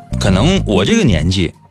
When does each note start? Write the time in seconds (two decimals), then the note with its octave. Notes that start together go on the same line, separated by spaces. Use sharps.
0.12 B1
0.28 A1
0.41 G1
0.56 G#1
0.75 G3
0.89 G#3
1.09 E1